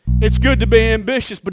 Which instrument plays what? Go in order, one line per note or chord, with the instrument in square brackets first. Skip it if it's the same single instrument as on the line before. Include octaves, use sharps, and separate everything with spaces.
[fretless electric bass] B1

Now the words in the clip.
It's good to be ambitious, but